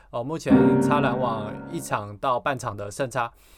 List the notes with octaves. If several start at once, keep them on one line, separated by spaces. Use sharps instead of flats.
C#2 G#2 C3 G3 A#3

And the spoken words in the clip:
哦，目前差篮网一场到半场的胜差，